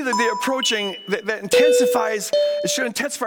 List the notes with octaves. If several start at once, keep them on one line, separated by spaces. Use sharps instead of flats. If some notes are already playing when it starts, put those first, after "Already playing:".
B5
F#7
B4
D5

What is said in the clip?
that the day approaching, that, that, intensifies, it should intensify